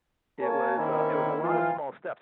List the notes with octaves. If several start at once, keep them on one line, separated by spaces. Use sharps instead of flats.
A#3 A#4 C#5 G#5 A5
D#3 A#3 C4 C#4 E4
E3 F3 F4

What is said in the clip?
it was uh, it was a lot of small steps.